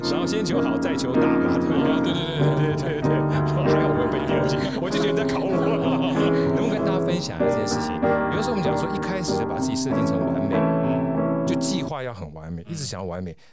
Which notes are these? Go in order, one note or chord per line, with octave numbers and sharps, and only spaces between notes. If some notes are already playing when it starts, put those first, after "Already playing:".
Already playing: F2 C#3 F3 A#3 D#4
F2
C#3 F3 A#3 D#4
F2
C#3 F3 A#3 D#4
F2
C#3 F3 A#3 D#4
D2
D3 G3 A#3 D#4
D2
D3 G3 A#3 D#4
D2
D3 G3 A#3 D#4
D2
D3 G3 A#3 D#4
C3
E3 G#3 C#4
C3
E3 G#3 C#4
C3
E3 G#3 C#4
C3
E3 G#3 C#4
D#2
D#3 G3 A#3 D4
D#2
D#3 G3 A#3 D4
D#2
D#3 G3 A#3 D4
D#2
D#3 G3 A#3 D4
C3
E3 A3 C#4 E4
C3
E3 A3 C#4 E4
C3
E3 A3 C#4 E4
C3